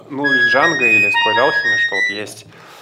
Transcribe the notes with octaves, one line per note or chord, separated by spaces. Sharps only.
G#6
A#6
D#7
A#5
G#6
A#6
B6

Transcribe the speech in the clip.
Ну, Django или SQL Alchemy, что вот есть